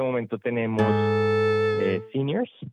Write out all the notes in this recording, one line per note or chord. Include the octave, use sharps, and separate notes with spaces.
G#2 A4